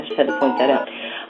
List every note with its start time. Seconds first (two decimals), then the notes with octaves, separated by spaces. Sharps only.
0.10 A4
0.28 D#4 C5 C#6
0.41 F#5 A#5 B5
0.57 G#5 B5
0.72 A#4 C5 D5 D#5 B5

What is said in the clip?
just had to point that out. I